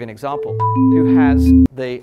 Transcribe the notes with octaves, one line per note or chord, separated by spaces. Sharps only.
A4
A2
B5
C4
A4
C4
D#2
C4